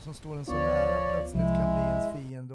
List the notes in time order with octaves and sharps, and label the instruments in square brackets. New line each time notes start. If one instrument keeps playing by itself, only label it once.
[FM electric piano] D2 B3 F4 [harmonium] F3 C#5 D5
[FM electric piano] C2 F3 [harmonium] G#3 E4